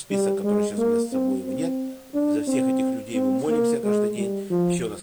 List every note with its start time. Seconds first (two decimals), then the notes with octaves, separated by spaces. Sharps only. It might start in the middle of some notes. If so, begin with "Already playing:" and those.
0.11 G3
0.44 G#3
0.78 A#3
1.13 C4
1.46 C4
2.14 D4
2.48 C4
3.15 C4
3.49 A#3
3.84 G#3
4.17 G3
4.51 F3